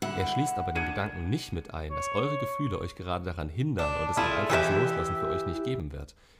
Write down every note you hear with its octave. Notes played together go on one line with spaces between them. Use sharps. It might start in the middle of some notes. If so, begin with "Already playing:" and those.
D3 E4 F#5
D4 G#6 C#7 D#7
C#5
D4
E4 F4 G#4 A4
E3 G4 G#4 E5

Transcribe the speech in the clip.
Er schließt aber den Gedanken nicht mit ein, dass eure Gefühle euch gerade daran hindern und es ein einfaches Loslassen für euch nicht geben wird.